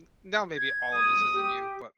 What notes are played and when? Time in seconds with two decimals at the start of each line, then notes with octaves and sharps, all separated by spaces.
0.56 G#6
0.94 D#6
1.32 G4